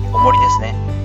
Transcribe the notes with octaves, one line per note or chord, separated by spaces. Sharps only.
B5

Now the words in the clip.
重りですね。